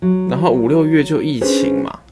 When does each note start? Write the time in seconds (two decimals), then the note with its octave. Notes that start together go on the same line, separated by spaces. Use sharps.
0.02 F#3
1.41 C#4 D4 G#4 B4 C5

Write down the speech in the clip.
然后五六月就疫情嘛。